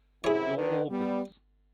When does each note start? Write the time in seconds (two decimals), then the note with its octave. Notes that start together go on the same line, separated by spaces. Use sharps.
0.24 F#2 C3 E4 G#4 C#5
0.56 D3 D#3 B4
0.89 G3 B3